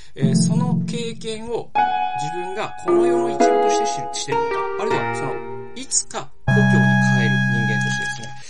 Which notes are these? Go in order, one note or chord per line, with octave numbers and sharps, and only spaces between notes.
C3 D#3 F3 A3
F#5 G#5
C#3 F4
E4 G#4 B4 F5
A#4
G4
A#2 A#4
C3 G3 G#5